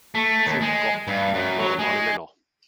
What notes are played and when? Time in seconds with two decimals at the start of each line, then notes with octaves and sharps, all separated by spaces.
0.15 A3
0.46 D#2
0.61 G#3
1.08 G2
1.34 F#2
1.59 F#3
1.79 G#3